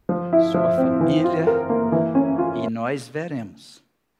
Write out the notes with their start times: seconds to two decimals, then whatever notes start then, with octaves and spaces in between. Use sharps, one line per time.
0.09 F3
0.33 E4
0.54 F3
0.78 C4
1.00 E3
1.24 F4
1.47 A#4
1.69 A#3
1.92 E3
2.15 C#4
2.38 F4